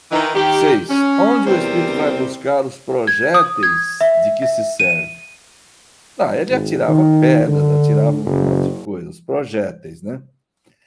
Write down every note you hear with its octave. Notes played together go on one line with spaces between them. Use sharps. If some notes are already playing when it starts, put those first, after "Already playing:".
D#3 E3 D#4
D#3 G4
C#4
E2 C3 G3 C4 A#4 C5
G#6
D#6
G#6
E5
E5
D#7
G#1
D#3
D3
F#1